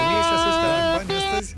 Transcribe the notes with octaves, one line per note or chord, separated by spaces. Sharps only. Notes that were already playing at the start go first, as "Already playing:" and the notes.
Already playing: E4
G4